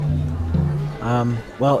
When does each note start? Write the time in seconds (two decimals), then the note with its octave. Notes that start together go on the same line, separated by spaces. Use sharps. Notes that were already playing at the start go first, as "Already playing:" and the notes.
Already playing: D3
0.09 E2
0.24 E2
0.39 E2
0.54 D3 F3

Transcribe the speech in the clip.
to know? Um, well,